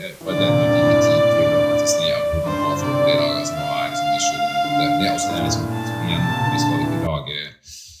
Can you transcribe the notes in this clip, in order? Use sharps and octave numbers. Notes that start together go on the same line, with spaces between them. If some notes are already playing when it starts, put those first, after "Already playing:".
E3
D3 D5
A#2
C3
G2
A2
G2 C5
D3
C3 D5
D3
E5
F5
F5
D3
G2
A2
A#2
A5
C3 A5
A#2
C3
D3
E3